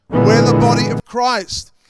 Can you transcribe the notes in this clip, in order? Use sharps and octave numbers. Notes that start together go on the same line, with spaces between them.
G#1 A#2 D3 E3 G#3 B3